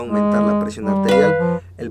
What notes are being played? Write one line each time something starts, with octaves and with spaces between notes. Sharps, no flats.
G#3
G3
B4 F5
F3